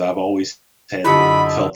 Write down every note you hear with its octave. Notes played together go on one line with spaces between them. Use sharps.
F#2 D3 E4 F4 G4 D#5 B5 D#6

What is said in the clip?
I've always had felt